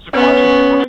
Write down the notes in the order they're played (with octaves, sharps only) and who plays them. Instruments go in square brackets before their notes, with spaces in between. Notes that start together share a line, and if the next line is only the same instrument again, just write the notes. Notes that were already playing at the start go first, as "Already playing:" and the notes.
[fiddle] B3 [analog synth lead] C#4